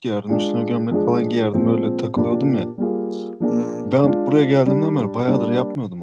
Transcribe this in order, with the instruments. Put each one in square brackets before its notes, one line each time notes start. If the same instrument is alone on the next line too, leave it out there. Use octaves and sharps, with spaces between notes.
[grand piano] G#3 D4 F4 G#4
F3 G#3 D4 G#4
A#2 F3 G#3 C4
A#2 F3 A#3 D4 G4
G3 A#3 F4 G#4
F3 A#3 D4 F4 G#4
G#3 D4 F4
G3 D4 G4
G3 A#3 D4